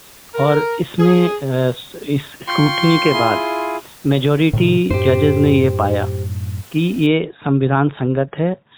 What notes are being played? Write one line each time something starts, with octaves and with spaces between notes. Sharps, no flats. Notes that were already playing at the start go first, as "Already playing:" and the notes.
A#4
G#4
F4 G5 C6 C#6
E4 F4 G#4
A2 C3 D#3
F#2 A2 G4 C5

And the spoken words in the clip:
और इसमें इस स्क्रूटनी के बाद मेजोरिटी जजेस ने ये पाया कि ये संविधान संगत है